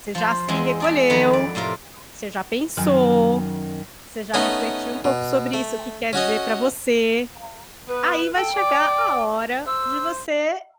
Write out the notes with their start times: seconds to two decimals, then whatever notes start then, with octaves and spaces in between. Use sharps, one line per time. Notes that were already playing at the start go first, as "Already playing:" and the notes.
0.15 F3 C5
0.48 E2 G#3 C4 G#5
0.80 G#4 D5 E5
1.10 F2 D#3 B4 A#5
1.33 D5
1.55 A2 C3 F4 A#4
2.77 F#2 D#3
4.34 A3 B3 C#4 D#4 D#5
5.04 B2
5.54 A3
6.13 C#4 F#4 C#5 D#5
7.88 B3 B4
8.36 A4 G5
8.56 D5
9.67 C5 E6